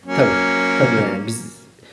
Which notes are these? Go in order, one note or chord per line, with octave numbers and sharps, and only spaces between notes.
F#3 A#3 C#4